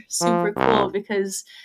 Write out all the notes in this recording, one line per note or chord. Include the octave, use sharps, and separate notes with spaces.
F3
C2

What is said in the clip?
super cool because